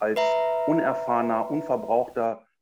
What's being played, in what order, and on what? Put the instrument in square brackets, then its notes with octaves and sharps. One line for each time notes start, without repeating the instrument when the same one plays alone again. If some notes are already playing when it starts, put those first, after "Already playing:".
[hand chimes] B4 E5 A#5